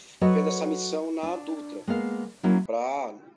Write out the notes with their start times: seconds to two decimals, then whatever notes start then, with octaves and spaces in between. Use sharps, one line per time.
0.21 F#3 F#4 A4 B4 C#5 D#5
1.23 D4
1.87 G#3 A#3 B3 F5
2.43 F#3 A#3 C#4 E4 F4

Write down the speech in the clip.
fez essa missão na Dutra. Pra,